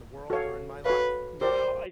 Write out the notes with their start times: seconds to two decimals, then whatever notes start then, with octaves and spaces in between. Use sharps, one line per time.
0.30 F#4 A4 C#5 F5
0.85 F#4 A4 B4 C#5 F5
1.41 G4 A#4 C5 D5